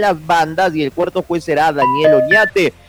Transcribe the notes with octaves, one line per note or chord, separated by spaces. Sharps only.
B5
D#5
A6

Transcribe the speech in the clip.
las bandas y el cuarto juez será Daniel Oñate.